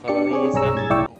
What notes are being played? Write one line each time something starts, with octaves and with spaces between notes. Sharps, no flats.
D4 G4 D5 C#7
C4 G#4 C#5
B1 G2 G#4 C#5 A#5 E6
A2 G#6 A6
C2 E4 D5 G5 C#6 E6